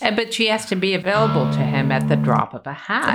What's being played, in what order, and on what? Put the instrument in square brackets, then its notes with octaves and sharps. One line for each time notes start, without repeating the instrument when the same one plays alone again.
[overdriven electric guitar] D2